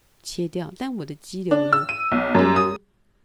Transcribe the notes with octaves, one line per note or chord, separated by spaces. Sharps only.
D4
E6
D#7
B1
F#2
D#6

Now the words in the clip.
切掉，但我的肌瘤呢，嗯、呃，